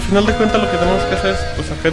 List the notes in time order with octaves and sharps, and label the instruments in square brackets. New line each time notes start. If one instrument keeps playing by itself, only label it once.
[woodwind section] G#4 B4 [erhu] F5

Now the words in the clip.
final de cuentas lo que tenemos que hacer es pues, sacar